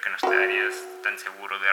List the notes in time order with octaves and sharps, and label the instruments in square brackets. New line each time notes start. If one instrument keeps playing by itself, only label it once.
[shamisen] F#4 F5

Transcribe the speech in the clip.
que no estarías tan seguro de